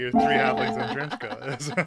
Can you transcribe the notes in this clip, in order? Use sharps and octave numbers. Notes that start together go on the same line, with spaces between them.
A3 F5 G5